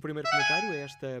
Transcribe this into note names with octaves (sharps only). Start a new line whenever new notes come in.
E5
F#5
G#5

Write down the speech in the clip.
primeiro comentário a esta